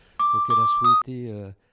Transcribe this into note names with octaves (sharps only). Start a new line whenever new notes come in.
D6
D6
D#6